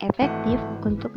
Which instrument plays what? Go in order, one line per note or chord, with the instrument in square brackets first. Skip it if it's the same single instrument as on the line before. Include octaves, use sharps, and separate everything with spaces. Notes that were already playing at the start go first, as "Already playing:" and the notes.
[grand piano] G#1 F#5 [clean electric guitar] G#2 E3 [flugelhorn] A3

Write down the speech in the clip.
efektif untuk